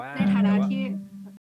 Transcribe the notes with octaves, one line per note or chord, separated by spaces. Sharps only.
G3